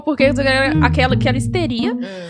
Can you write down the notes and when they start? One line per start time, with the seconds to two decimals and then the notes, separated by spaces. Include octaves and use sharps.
0.20 G#1 B3
0.75 E2 D#3
1.09 G#1 A#2 G#3 A#3
1.79 A#3 B3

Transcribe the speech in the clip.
Por que que aquela, aquela histeria? É.